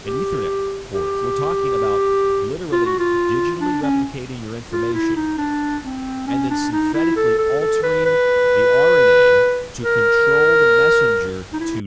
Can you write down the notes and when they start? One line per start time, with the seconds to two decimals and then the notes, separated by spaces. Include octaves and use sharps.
0.04 G4
0.94 G4
2.72 F4
2.86 F#4
2.99 F4
3.60 D4
3.83 C#4
4.72 F4
4.94 E4
5.16 D#4
5.38 D4
5.83 C4
6.27 C#4
6.50 D4
6.72 D#4
6.94 E4
7.16 A4
7.38 A4
7.60 A4
7.83 B4
8.06 B4
9.83 A#4
11.53 D#4
11.60 E4